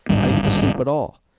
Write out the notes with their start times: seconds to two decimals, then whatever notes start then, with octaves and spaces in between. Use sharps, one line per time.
0.09 D1 G#1 G2